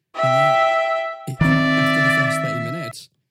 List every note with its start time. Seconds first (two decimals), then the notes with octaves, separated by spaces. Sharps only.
0.16 E5 G5
1.41 D#3 C4 D5 E5